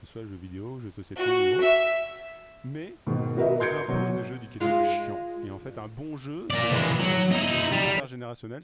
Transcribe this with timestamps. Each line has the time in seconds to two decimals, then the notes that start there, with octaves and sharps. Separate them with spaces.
1.17 F#4
1.60 E5
3.07 G#2 B2 D#3
3.37 F#4 A#4 B4 D#5 E5
3.60 C6 G6 G#6 C#7
3.88 B2 F#3
4.60 G#3 F4
6.50 A#4 D5
6.72 E3 G#3
7.00 F#3
7.32 D#4 E4
7.72 G3